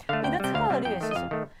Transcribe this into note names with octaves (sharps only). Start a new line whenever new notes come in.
D3 A3 F5
D2 G5
C3 G3 G5
D2 F5
C3 G3
F2 G5
D#3 A3
D#5
F2 F5
D#3 A3